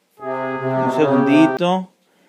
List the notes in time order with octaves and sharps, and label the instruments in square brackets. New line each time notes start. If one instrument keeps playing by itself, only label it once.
[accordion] C3 [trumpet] G#4
[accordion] C3
B2
C3
[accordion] C#3 [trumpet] G4
[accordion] C3